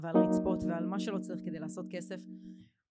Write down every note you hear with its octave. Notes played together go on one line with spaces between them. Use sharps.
F#3 A#3 D#4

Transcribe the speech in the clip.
ועל רצפות ועל מה שלא צריך כדי לעשות כסף.